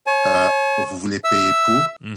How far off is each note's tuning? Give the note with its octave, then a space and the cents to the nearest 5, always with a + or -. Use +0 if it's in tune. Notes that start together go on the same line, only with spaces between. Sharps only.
C#5 -20 G#5 +45
E5 +0 E6 +0